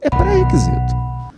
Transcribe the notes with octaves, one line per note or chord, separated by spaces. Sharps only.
B1 D#3 F#5 B5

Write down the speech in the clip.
É pré-requisito.